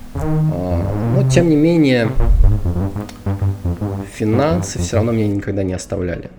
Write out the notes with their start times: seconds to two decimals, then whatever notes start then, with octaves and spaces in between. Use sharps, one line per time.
0.15 C#3
0.22 D#3
0.71 F2
0.82 G2
0.91 G#2
1.02 A#2
1.13 C3
2.05 C3
2.20 A#2
2.43 G2
2.50 G#2
2.65 F2
2.75 F2
2.81 G2
2.96 G#2
3.26 G2
3.41 G2
3.65 F2
3.81 G#2
3.87 G2
4.33 G#2
4.50 F2
4.56 G2
4.79 F2
4.94 G2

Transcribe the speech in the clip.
А, но тем не менее, финансы все равно меня никогда не оставляли.